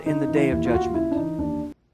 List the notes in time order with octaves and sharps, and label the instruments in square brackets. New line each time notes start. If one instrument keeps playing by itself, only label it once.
[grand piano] C#3 D#4
E3
E4
D#2
F4
D#2 F#4
F4
C#3 E4
D4
E3 D#4
D#2 D4